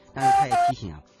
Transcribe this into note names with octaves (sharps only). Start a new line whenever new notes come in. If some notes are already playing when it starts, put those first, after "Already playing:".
G5
G5
F5